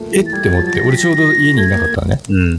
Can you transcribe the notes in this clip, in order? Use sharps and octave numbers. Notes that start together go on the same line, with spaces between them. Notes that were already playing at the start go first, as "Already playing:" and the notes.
Already playing: F3 G3 A3 A#3
E3
A6
G3 G#6
F#3
F3 A6
F#3 A6
A#6
B6
A#6
A3 G#6
A#3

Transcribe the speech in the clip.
え？って思って俺ちょうど家にいなかったのねうん。